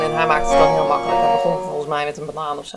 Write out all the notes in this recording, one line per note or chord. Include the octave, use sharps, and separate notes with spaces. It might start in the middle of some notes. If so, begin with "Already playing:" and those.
Already playing: A#2 D6
A#3
F#3
C#4 C#6
A#2
A#3
F#3 A#5